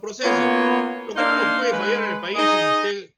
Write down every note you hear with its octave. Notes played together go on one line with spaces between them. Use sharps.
A#3 B3 C#4 F4 F#4 C#5
A#3 D4 D#4 F5 C6
G#3 B4
D#4 G#4 D#5